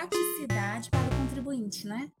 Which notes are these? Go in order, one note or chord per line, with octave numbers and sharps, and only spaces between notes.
F4 G#4
A#2 B6
F#2 A#2 D#3
B1 B2